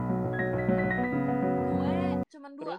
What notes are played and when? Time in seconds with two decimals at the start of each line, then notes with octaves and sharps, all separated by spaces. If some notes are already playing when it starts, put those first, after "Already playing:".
Already playing: B1 B2 B5
0.09 F#3
0.24 B1
0.33 G#6
0.39 F#3 A#6
0.53 B1 B6
0.68 F#3
0.78 B6
0.84 F#3
0.91 A#6
0.98 B3
1.04 B6
1.12 C#3
1.28 B3
1.42 F#3
1.57 F#2
1.72 F#2
1.87 F#3
2.01 B3